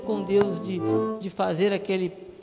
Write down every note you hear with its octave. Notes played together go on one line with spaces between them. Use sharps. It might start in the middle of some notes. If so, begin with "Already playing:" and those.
Already playing: G3
C3 A3 D4
C3 C4
A3
A2
A2
G4
A3 C4 F4